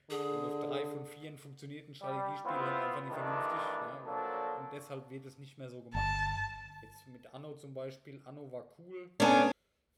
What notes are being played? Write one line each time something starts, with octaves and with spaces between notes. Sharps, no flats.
D3 G#4
G3
B3 C4 E4 F4
G2 D#3 E3 G3 A3 D4
A#2 F3 F#3 A#3 D4 A4
G1 A5
B3 C#4 D4 A4 G#5